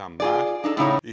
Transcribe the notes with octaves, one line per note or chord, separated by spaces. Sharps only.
F4 G#4 D5
D4 D#4 A4
A2 C#3 D#4 C#5